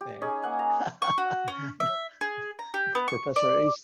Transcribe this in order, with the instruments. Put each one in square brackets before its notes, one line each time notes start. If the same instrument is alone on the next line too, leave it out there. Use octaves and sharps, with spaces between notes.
[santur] G4
C#4 D#4 G#4
A#3 F#5 G#5
A#5
[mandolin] C#6
F#4
C#4
E5
G#4
A#5
G4
B3
C#6
D5